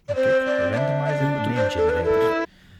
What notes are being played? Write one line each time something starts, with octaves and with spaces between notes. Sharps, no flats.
D5
C4 C5
D5
D5
D4 E5
E5
D5
C5
A4
B4
E4 A4